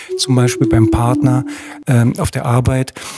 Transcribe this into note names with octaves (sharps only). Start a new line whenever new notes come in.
F#4
E4
D4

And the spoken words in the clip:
Zum Beispiel beim Partner ähm, auf der Arbeit,